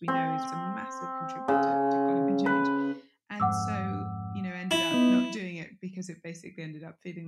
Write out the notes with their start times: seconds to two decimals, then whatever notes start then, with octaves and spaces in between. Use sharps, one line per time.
0.08 C4
1.48 C#3
2.46 B4
3.40 F2 G#2 F#5 D6 E6
4.71 E4
4.91 B3 D#4